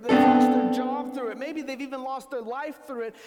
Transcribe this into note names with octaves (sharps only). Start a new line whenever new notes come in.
B3 C4 D4 A4